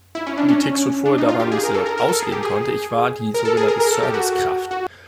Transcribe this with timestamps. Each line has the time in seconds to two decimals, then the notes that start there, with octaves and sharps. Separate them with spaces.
0.15 E4
0.27 C#4
0.37 D4
0.48 C#4
1.05 D4
1.18 D#4
1.29 F4
1.40 G4
1.52 G#4
1.63 A#4
1.74 A4
1.86 A#4
1.98 A#4
2.08 A4
2.20 G#4
2.32 G4
2.43 G#4
3.34 A#4
3.45 A4
3.57 G#4
3.68 A#4
3.80 A#4
3.91 A4
4.03 G4
4.14 F#4
4.71 F#4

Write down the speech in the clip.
die Ticks schon vorher da waren und ich sie dort ausleben konnte. Ich war die sogenannte Servicekraft.